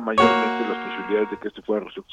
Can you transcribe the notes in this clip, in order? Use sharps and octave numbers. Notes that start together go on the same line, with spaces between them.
A#3 F#4 C#5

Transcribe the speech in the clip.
mayormente las posibilidades de que este fuera resuelto